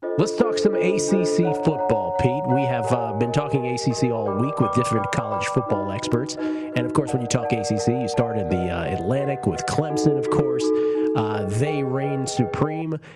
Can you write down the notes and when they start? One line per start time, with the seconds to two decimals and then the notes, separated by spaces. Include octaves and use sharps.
0.02 D4 F4 A4 C5 D#5
0.37 D4 F4 A4 C5 D#5
0.73 D4 F4 A4 C5 D#5
1.08 D4 F4 A4 C5 D#5
1.43 C#5 F#5 A#5
1.79 C#5 F#5 A#5
2.14 C#5 F#5 A#5
2.49 C#5 F#5 A#5
2.84 G4 A#4 D#5 G#5
3.20 G4 A#4 D#5 G#5
3.55 G4 A#4 D#5 G#5
3.90 G4 A#4 D#5 G#5
4.26 B4 D5 G5 B5 D6
4.60 B4 D5 G5 B5 D6
4.96 B4 D5 G5 B5 D6
5.31 B4 D5 G5 B5 D6
5.66 D#4 F#4 B4 D#5
6.02 D#4 F#4 B4 D#5
6.37 D#4 F#4 B4 D#5
6.72 D#4 F#4 B4 D#5
7.07 A#4 D5 F#5 A5
7.43 A#4 D5 F#5 A5
7.78 A#4 D5 F#5 A5
8.14 A#4 D5 F#5 A5
8.49 G4 B4 D#5 F#5
8.84 G4 B4 D#5 F#5
9.20 G4 B4 D#5 F#5
9.54 G4 B4 D#5 F#5
9.90 D#4 F#4 A4
10.25 D#4 F#4 A4
10.60 D#4 F#4 A4
10.95 D#4 F#4 A4
11.31 G#4 B4 D#5 G5
11.66 G#4 B4 D#5 G5
12.02 G#4 B4 D#5 G5
12.37 G#4 B4 D#5 G5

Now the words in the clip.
Let's talk some ACC football, Pete. We have uh, been talking ACC all week with different college football experts. And of course, when you talk ACC, you start in the uh, Atlantic with Clemson, of course. Uh, they reign supreme.